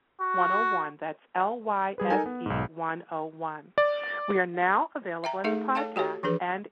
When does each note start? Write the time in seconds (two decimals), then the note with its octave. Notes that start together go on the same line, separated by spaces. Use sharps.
0.21 F#4
1.98 G3 G#4 B4
2.10 D#4 A4 A#4 G#5
2.26 B3
2.46 B1 G#2
3.78 D5
5.24 E5 G5 A#5
5.44 A3 D#4 G#4 A4 E5
5.75 A4 C#5 F5 G5 A5
5.96 F#4 G4 A4 C#5
6.23 E3 F3 D4 G#4 B4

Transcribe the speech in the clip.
101. That's L Y S E 101. We are now available as a podcast and